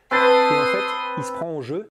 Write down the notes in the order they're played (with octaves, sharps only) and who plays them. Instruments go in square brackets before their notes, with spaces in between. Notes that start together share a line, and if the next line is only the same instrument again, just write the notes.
[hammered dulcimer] C4 B4 A5 [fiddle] C6 D#6